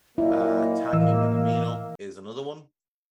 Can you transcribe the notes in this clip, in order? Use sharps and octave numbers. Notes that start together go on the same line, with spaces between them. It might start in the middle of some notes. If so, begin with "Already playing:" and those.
A#2 F#3 A#3 E4 D#5
A2 E3 A#3 E6